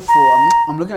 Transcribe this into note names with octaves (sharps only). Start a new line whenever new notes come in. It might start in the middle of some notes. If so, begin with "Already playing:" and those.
A#5